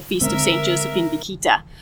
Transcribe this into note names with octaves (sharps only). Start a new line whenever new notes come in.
D3 G#3 C4 A#4 E5